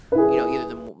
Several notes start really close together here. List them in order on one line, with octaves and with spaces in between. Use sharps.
B4 E4 G#4